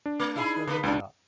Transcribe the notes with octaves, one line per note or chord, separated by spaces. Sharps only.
D4
A3
D#4 E4 G#4
D3 A#3 B4
C#2 G3 D4 D#4